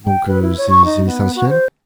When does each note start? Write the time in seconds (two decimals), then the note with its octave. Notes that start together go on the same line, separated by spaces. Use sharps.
0.05 G5
0.27 B4
0.42 E4
0.58 C#5
0.70 C#6
0.85 D#4
1.05 B3
1.36 F#4
1.49 C5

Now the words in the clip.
donc euh, c'est l'essentiel.